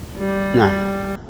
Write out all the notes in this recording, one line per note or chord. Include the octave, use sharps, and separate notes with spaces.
G3
G3